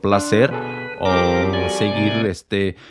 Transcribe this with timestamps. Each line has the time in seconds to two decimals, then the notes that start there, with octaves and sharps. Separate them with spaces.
0.11 D4 C6 F#6
0.51 B2 G#4 A4 B4
1.05 F3 G3 C4 C#4 G4 A#4 A#5 D6
1.53 F#4 A4 D5 G#5
1.89 C3 G#3 A#3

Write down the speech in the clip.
placer o seguir este